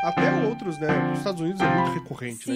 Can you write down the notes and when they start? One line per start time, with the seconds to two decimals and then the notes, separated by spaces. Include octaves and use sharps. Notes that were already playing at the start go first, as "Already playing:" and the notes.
Already playing: G5
0.17 D3 F3 C4
0.89 D3 F3 C4
1.60 C3 F3 C4 F4 G5
1.78 B5